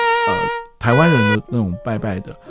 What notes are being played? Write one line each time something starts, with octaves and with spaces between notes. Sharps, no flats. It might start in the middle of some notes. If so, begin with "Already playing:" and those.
Already playing: A#4
B4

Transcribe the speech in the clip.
呃台湾人的那种拜拜的，